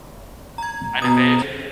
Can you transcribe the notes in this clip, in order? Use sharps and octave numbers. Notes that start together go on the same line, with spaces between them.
A#5 G#6
B2 A#5 D#6